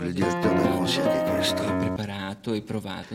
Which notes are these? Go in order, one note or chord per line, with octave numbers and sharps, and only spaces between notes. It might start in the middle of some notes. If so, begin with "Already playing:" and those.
F3 F4
F#2
F4
C4
F3
C#4
C4 D#4
F#2
F#2
F#2